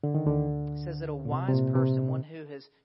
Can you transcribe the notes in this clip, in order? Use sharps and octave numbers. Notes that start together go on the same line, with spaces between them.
D3
D#3
D2 D3
A#2
C3
C3
A#2
C3